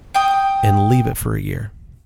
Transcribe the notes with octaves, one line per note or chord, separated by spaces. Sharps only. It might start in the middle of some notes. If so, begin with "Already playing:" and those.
G5 D#6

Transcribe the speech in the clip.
and leave it for a year.